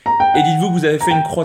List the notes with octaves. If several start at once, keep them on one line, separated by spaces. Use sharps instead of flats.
A#5
G5
F#5
A#5
G5